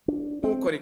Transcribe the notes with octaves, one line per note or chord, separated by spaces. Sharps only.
D4
C4